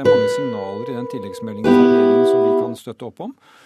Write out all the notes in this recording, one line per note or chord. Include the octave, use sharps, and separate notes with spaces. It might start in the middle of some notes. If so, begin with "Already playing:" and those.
A#4 B4
B3 E4 G4 B4